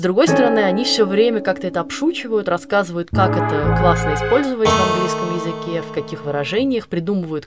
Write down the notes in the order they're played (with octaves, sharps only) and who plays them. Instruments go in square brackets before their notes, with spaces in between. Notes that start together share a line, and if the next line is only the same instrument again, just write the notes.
[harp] C4 C#4 D#4 A4 C#5
[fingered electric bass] A2 [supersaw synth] D4 E4 G#4
[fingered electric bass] A1 [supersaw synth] G#4 C5 F#5
[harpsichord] D#3 A3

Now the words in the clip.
другой стороны, они все время как-то это обшучивают, рассказывают, как это классно использовать в английском языке, в каких выражениях, придумывают